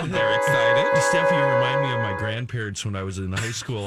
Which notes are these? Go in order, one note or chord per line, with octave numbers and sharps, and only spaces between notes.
C#4 D#4 G#4 B4 C#5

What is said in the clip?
I'm very excited. You, Steph, you remind me of my grandparents when I was in high school.